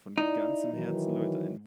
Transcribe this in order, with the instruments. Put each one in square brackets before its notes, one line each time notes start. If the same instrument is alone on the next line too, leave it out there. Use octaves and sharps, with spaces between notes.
[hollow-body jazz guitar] D#4 [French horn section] E4 D5
[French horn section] D#3 E3 F#3